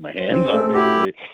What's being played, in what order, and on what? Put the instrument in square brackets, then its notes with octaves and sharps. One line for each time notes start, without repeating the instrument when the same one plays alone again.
[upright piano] C5
[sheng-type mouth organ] C4 [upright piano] C#4 C#5
[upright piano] G#4
A3 A4
[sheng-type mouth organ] E4 G4 [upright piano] F#4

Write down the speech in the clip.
my hands on. Basically,